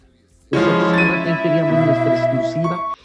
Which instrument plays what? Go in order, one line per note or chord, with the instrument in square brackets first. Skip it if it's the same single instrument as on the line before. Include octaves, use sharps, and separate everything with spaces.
[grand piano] F3 G#3 C#4 [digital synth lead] E4
[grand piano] A6 D#7
[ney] E5
[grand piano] B2
C#6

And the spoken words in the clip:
Nosotros cada quien queríamos nuestra exclusiva